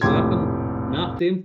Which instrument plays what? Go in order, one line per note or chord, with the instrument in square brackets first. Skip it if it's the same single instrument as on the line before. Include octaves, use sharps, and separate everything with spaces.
[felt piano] F1 A#1 A2 G4 C6 G#6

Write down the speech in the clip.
Sachen, nachdem